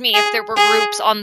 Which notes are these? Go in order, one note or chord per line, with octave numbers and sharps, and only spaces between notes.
G#4
G#4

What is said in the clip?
me if there were groups on